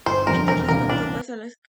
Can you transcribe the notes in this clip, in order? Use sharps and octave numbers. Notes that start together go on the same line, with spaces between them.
G1 C5
F2 D3 G3 C4 A#4
E1 A#4
D2 C3 G3 A#3 A#4
A1 D4